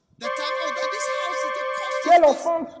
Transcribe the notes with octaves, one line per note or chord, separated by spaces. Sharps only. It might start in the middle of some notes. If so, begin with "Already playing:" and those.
C5 D5 C6 C#6